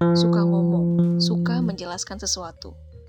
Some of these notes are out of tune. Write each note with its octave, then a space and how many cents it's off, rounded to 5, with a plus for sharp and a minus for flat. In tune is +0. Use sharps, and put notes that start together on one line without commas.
F3 -35
F3 -25